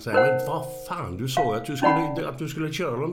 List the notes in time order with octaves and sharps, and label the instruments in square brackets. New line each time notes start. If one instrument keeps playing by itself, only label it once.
[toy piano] D#4 A#4 C5 F#5
F5
C#4 D#4 D5 F#5 B5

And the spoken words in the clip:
Säger men vad fan du sa ju att du skulle, att du skulle köra dem